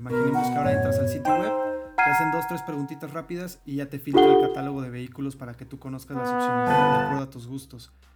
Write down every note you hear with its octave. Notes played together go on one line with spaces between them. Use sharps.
B2 A#4
F#5
F#2 A2 C#5
D#4 C5 G5 C6 E6
F#5 A#5 F6 G#6 C7 D#7
D4 F4 G4 A4 F#5 G7
B3
G1 B4 A5